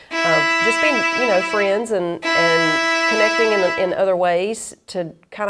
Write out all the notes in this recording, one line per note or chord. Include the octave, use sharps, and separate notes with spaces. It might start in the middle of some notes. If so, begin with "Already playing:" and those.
E4
E4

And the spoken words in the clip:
of just being, you know, friends and and connecting in in other ways, to kind